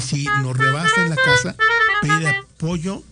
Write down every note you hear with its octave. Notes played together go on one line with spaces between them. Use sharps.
G#4
A4
A4
A#4
C5
B4
A4
A#4
A4
G4
G#4
G#4
G4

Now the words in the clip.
si nos rebasta en la casa, pedir apoyo